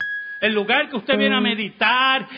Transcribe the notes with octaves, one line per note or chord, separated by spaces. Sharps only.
G#6
G#3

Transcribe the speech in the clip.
el lugar que usted viene a meditar